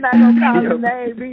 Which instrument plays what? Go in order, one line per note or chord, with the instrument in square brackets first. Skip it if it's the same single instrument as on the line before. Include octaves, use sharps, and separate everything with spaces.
[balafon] A#3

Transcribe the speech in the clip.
not gonna call his name